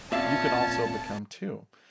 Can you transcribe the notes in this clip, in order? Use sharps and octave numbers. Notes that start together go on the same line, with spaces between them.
A#2 C4 C#4 E5 F5 A5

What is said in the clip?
you can also become too.